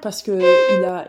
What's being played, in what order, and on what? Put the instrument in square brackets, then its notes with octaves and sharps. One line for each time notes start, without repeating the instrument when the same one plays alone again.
[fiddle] C5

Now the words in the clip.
parce que il a